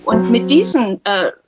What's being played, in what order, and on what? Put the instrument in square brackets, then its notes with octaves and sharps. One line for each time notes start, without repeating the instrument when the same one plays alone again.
[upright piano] F#3 C4 C5